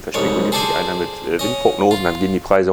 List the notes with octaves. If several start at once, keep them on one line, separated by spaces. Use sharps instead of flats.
C2 F2 G#2 C#5
G#4 A4 C5 D5 G#5
C#4 D#5
F4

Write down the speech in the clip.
verspekuliert sich einer mit äh, Windprognosen, dann gehen die Preise